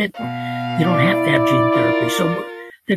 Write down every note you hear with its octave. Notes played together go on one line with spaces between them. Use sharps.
B2 F5
E4 D5
F4 A#4 A6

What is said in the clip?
it. You don't have to have gene therapy. So there